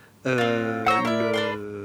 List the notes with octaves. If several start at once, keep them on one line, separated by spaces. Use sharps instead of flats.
C4 F4
C5 C#5 F#5 A#5 E6
E4 A#4 D5 E5
D4 B4 C6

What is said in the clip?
euh,